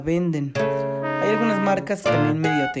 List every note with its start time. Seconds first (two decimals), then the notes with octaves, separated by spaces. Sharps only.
0.55 C#3 A3
1.03 D#4
2.06 A#2 D3 F4 D5
2.44 G#4 F#5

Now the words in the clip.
venden. Hay algunas marcas que también medio te